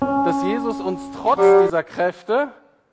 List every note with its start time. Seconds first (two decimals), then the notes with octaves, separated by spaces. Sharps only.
0.02 C#4
1.38 F#3 G3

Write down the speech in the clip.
dass Jesus uns trotz dieser Kräfte